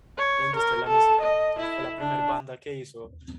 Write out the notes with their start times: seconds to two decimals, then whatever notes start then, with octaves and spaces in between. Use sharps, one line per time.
0.18 C#5
0.57 A#4
0.87 A4
1.22 D#5
1.60 E4
1.99 D4